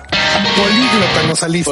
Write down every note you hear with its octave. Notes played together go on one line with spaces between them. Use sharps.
G3 D#4
A3 A#4
C#5
F#3 D#5
C3 A#3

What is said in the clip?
Políglota no saliste.